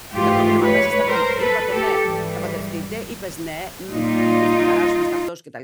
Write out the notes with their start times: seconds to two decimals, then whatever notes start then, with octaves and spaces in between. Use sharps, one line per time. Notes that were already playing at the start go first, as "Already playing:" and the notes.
0.13 G#2 E3 A3 F4 G4
0.62 B4 C#5
1.08 A#4 C5
1.39 A4 B4
1.71 G4 A4
2.03 G#2 E3 G3
3.91 A#2 G3 D#4 F4